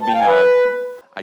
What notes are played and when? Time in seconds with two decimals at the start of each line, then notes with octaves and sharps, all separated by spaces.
0.02 A5
0.08 G5
0.14 F5
0.21 G#5
0.27 B4